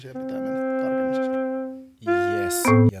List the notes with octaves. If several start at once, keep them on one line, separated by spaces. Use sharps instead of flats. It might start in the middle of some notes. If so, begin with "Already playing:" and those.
C4
F4
A2 B3 C4